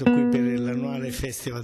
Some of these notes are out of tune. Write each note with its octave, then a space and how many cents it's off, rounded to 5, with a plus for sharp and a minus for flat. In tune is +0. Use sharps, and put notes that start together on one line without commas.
B3 -30